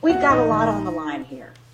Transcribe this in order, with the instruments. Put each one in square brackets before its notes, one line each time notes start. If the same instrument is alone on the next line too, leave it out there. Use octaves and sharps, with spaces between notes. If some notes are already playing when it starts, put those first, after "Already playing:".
[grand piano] D#2 F#4 F#5
A#1 D#4 D#5
D#3